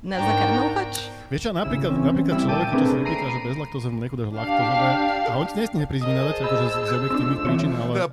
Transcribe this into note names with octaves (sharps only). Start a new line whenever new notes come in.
G#2 B3 D4 A#4 G5 A5 A#5 C#6
G#1 C#3 E4 E6
E3 C4 C#4
G3 C4 E4 E5 E6
A#2 G5 A5 D6 D#7
A3 C4 D4 G#4 A#4 B4
A#5 B5 C7 D7 D#7
D4 G4 F5
G#4 A#4 C5 D#5 A5 D#6
D#5 B5 E6
F3 A3 C4 D4
E3 C4 C#5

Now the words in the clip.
na, za caramel fudge? Vieš čo, napríklad, napríklad človeku, čo si vypýta, že bez laktóze mlieku dáš laktózové a on ti nesmie prísť vynadať, akože z, z objektívnych príčin, ale... Teda